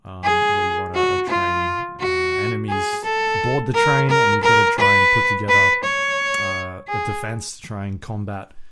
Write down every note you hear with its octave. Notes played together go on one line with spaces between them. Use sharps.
G#4
F#4
F4
F#4
G#4
A4
A#4
A#4
A#4
B4
B4
C#5
G#4